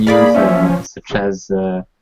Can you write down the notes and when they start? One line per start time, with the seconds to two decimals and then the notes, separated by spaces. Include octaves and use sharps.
0.07 A#3 G#4 D5 F5 B5
0.34 F3 C#4 E5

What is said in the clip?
use, uh, such as uh,